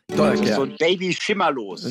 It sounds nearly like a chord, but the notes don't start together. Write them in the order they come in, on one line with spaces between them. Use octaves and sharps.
F#4 D3 G#3 G3